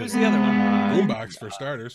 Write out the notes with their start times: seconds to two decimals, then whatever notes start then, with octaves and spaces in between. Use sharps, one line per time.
0.11 G#3 B3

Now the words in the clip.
who's the other one? Uh, Boombox for starters.